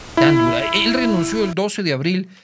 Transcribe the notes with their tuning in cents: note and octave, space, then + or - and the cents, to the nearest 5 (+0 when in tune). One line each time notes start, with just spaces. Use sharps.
E4 +10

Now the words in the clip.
tan dura. Él renunció el 12 de abril